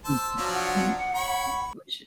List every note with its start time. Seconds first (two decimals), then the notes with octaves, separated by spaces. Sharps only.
0.04 C5 A5 E6
0.38 F3 F#3 D4
0.53 F#5
1.15 C#5 B5